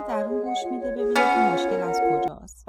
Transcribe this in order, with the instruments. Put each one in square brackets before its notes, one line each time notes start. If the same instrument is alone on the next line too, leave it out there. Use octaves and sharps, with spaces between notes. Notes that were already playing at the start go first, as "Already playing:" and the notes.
Already playing: [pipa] G#3
[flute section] C#5
G#4
F#5
F4
C#5
G#4
[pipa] B3 C#4 [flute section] F#5
[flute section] F4
C#5
A#4
F#5
F4